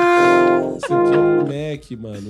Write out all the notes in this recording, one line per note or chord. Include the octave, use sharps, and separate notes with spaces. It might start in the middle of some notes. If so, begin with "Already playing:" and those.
Already playing: F4
F2 C3 D#3
G#2 D#3 F4